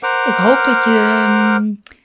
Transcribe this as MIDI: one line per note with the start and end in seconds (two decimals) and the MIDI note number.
0.03 1.57 70
0.03 1.57 72
0.03 1.57 78
0.03 1.57 86
0.03 1.57 89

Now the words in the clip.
ik hoop dat je mm,